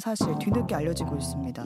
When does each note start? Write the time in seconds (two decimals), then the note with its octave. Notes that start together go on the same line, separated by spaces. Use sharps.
0.21 D3 G3 A3 C4
0.51 F2 C3 F3 F#3
0.66 C2
1.00 E2 C3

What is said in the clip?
사실 뒤늦게 알려지고 있습니다.